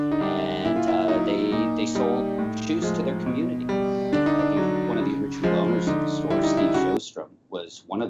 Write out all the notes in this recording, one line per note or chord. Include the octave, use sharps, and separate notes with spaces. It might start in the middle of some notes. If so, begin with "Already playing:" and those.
Already playing: D3 D4
D#4
G3 D4
A#2 E4
F4
E4
F#3 D#4
A#2 D#4
G3 D#4
A2
F3 G#3
B2
G3
D3 D4
D#4
D4
F#3
C#3
F3 G#3
D3 D#4
G3 E4
D#4
E4
C#3 F#4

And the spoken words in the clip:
and uh, they they sold shoes to their community. Uh, the one of the original owners of the store, Steve Showstrom, was one of